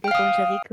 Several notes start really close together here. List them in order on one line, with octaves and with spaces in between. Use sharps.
G5 F6 F5 D#6